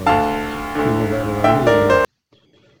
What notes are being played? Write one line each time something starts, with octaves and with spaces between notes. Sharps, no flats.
D2 D3 F5 A5
D2 D3
D2 D3 E5 G5
A#4 D5
C5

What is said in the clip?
eh, vi må være veldig